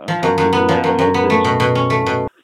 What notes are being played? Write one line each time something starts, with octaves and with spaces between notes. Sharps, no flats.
F3
F#2
F#2
B3
F3
F#2
F#2
B3
A3
B2
B2
C#4
A3
B2